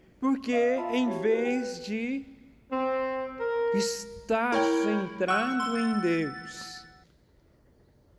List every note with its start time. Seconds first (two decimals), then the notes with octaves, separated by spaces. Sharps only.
0.52 D#5 F5
0.78 F4 E5 A5 B5
1.06 E4 F#4 G4 C#5
1.29 B4
1.45 G5
2.72 C4
3.40 A#4
4.52 E4 A#4 C#5 G5
5.28 F#5 C#6 E6 F#6
5.60 C6
5.75 A6